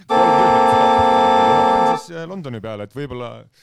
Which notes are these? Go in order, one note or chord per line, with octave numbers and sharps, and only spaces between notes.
A#3 C4 A4 D6